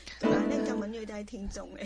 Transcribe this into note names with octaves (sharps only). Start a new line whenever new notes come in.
G#3 A3 B3 D4 E4 A4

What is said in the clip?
对啊，那你干嘛虐待听众哎？